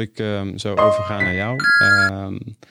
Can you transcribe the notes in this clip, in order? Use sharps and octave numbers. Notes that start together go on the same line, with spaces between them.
D#5 C6
B6
F6 G#6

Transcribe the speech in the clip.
ik ehm, zo overga naar jou. ehm,